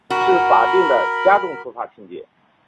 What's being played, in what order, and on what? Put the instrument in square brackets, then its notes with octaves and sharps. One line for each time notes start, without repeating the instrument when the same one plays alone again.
[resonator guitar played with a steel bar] F#4 [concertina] A#4 B5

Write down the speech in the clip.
是法定的加重处罚情节。